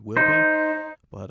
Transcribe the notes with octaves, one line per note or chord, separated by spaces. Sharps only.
D#4 C5